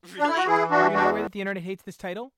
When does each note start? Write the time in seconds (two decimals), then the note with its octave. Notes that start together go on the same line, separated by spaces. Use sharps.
0.19 D4
0.28 E4
0.37 F#4
0.47 E3 E4 G#4
0.71 D4 F#4
0.93 E2 D4 F#4